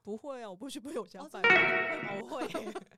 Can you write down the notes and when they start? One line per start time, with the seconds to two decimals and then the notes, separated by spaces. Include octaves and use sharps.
1.44 A#4
1.50 F#4
1.56 E5